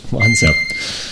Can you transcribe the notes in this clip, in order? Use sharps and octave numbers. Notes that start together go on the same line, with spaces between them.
C7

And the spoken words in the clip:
Wahnsinn. Ja.